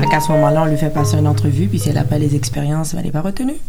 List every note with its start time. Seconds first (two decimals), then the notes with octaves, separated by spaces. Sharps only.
0.05 A#5
0.30 D#5
0.97 G#2
1.81 B2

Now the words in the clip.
Fait qu'à ce moment-là, on lui fait passer une entrevue, puis si elle n'a pas les expériences, elle n'est pas retenue.